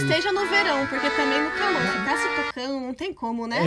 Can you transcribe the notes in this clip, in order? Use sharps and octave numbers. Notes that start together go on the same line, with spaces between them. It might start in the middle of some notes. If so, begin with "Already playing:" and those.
Already playing: F#4 B4
A3 C#4 E4
B3 E4 A4
A3 C#4 F#4
D4 F4 A#4